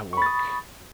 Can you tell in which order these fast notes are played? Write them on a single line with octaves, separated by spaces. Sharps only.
C#6 B5 A6 D#6